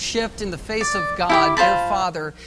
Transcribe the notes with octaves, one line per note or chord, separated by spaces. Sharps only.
D5
E4 G4 B5
F4 C5 A5 B5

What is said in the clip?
shift in the face of God, their Father,